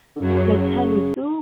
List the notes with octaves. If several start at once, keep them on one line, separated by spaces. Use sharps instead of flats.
D3
F#2 C#3 F#3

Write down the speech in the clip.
le thanu su